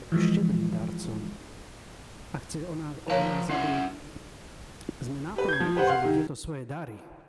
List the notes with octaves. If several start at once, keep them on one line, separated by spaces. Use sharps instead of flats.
E3 F3 G#3
F3 A#4 C#5 F5 A5 A#5
C#4 E4 E5 F#5
G4 B4
G6 G#6
F3
G4 B4 C5 F#5
F5 F#5 C6
C3 D#3